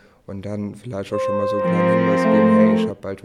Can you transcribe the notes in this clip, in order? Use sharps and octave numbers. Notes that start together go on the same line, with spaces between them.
C5
F3 C4 A#4
A3